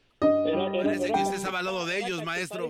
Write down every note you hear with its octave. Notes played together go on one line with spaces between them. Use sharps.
G2 D#5
G3
G2
G3 G5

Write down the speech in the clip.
Era, era, Parece que usted estaba al lado de ellos, maestro.